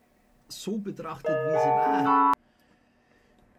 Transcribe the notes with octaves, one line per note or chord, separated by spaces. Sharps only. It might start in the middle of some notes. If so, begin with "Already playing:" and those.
A#4 D#5
G#4 F#5 G#5 A5
C#4 A4
G5 A5 B5 C#6 E6 F#6